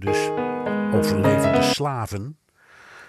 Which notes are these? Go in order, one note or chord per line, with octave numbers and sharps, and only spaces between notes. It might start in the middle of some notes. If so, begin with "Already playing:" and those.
D#3 G#4
B3
G#3
D#3
C#3 D#5
E5
B3